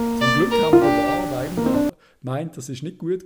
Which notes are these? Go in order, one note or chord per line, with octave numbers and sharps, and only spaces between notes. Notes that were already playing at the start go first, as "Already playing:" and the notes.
Already playing: A#3
D5
A#4
F4
D4 G4
A#3
C4
D4